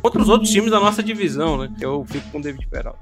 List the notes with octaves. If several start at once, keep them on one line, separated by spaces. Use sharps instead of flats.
G#3 A3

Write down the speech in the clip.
Contra os outros times da nossa divisão, né? Eu fico com o David Peralta.